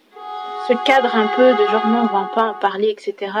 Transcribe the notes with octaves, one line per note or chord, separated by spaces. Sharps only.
F#4 G#4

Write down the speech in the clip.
ce cadre un peu de genre non, on va pas en parler, etc.